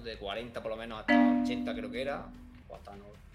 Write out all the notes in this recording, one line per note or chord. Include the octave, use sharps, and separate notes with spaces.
B3 D4 D5 F5